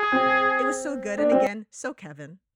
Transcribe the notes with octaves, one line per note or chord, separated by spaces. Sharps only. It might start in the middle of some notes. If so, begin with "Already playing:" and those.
Already playing: G#4
C4
D4
C4